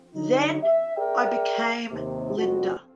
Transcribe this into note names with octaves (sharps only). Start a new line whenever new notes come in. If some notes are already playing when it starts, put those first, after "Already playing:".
D3 F#3 D#4
E5
G#4 A#4 D5 E5 G5
D#2 C3
F#1 F2 F#4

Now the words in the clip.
Then I became Lynda.